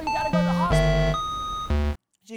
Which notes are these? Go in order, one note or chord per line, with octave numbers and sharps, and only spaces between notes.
A5
F3
G1 D#3 E5
D#6
D2